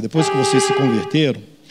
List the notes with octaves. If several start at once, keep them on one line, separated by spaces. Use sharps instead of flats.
G4 G#4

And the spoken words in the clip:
depois que vocês se converteram,